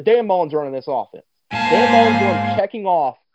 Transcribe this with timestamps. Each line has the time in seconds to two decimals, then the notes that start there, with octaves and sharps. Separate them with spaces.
1.53 G#2 A#3 C5 F5 G#5 A5